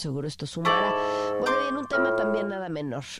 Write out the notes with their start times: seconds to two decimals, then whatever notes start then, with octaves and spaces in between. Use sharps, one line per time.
0.65 G#2 E4 A4 C#6 D6 A6 F#7
1.46 C6 D6 G6
1.93 A2 F4 F6